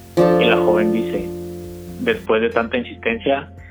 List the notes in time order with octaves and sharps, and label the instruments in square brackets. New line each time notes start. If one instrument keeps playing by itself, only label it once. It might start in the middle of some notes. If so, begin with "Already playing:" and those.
[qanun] F3 D4 A4